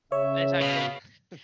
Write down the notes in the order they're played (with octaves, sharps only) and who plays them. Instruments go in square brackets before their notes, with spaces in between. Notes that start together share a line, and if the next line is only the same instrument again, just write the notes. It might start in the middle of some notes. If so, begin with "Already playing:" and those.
[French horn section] C#3 [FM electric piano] C#5 [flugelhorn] E5
[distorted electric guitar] B2 [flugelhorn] F5